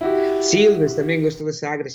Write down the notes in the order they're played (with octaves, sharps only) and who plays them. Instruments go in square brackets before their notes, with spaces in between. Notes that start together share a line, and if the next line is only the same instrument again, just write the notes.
[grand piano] E4 F#4 G4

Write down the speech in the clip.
Silves também gosto Sagres.